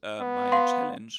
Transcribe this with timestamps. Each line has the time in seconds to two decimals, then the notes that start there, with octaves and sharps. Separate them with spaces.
0.20 B3
0.52 F5 F#5 C6